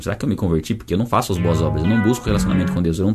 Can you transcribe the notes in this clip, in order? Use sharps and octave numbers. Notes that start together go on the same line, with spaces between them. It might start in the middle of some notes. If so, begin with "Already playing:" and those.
G#2
B3
F#1 F#3
C#3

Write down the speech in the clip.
Será que eu me converti? Porque eu não faço as boas obras, eu não busco relacionamento com Deus, eu não